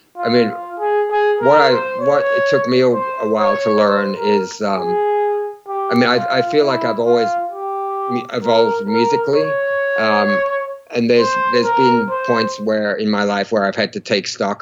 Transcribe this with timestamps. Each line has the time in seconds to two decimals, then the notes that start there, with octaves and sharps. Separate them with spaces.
0.18 F4
0.49 F4
0.79 G#4
1.10 G#4
1.41 A#4
1.71 C5
2.01 C#5
2.93 C5
3.39 C#5
3.85 C5
4.15 A#4
4.76 G#4
5.68 G4
6.14 F4
6.60 E4
7.06 F4
7.52 G4
8.43 A#4
8.88 A#4
9.35 C#5
11.19 C5
11.64 A#4
12.09 C5